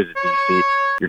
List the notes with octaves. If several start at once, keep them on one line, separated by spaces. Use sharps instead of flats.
C#5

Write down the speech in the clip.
as a DC, your